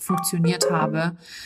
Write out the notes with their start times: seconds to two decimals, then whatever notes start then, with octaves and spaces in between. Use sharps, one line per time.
0.09 G5 C#6 D6
0.44 A#4
0.62 G#4 C5 C#5
0.81 A3 C5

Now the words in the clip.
funktioniert habe.